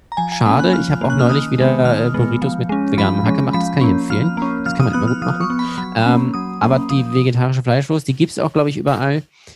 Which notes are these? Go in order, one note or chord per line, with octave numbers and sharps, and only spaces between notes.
A#5
F3 G#5
G#5
A#3 C#4 B5
F#6
F3 F6
A#3 C#4
F#6
F6
D#3 D#6
G#3 B3
D#3 F6
G#3 B3
F3
G#3 C#4
F3 B5
G#3 C#4
F3 B5
A#3 C#4
F3 F6
A#3 C#4
F3 F6
D#6
B3 F#6
F6
F3 D#6
C#6
B3
B5
F#3 B5
A#3 C#4
F#3 D#6
A#3 C#4
F3 D#6